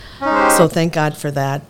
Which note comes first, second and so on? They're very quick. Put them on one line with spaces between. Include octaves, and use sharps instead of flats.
C#4 D#4 G#3 C5 G4